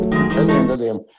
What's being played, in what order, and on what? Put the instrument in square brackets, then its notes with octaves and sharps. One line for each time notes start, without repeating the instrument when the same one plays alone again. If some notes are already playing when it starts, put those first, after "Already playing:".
Already playing: [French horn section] F#3 A3
[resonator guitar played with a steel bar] D#3 G#3
[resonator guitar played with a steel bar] D#3 [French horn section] E3 G#3
[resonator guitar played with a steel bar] A3 D#4 A4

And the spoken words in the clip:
bet pirms četriem gadiem